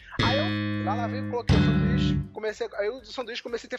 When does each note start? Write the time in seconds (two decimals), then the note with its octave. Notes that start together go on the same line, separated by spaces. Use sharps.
0.19 G#2
1.49 C#2 G2 D3 F#3